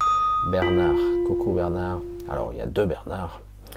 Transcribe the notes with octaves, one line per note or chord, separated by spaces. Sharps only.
D#6
F4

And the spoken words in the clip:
Bernard, Coco Bernard. Alors il y a deux Bernard.